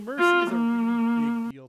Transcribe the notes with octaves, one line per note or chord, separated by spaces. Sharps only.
F4
A#3